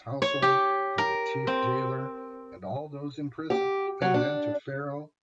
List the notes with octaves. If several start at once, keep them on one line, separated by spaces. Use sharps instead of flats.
C#5
G4
A#4
C4
G4
F#3
D4